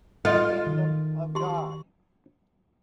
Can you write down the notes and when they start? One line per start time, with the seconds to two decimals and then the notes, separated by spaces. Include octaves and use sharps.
0.25 F4 A4 D#5
0.66 D#3
1.35 G4 C6